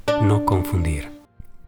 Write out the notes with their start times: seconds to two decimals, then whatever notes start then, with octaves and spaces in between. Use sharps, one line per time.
0.08 D4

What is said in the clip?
no confundir.